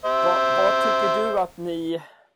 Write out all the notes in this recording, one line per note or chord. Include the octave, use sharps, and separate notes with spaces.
C5 E5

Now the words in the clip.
Vad, vad tycker du att ni